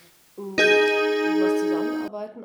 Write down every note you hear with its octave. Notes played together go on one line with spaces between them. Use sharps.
D#4 G#4 G6